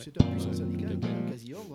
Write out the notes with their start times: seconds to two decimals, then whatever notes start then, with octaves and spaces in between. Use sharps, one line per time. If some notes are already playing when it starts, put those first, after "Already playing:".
0.19 F#2 A#2 D#3 C4
1.02 A#2 F3 G3 G#3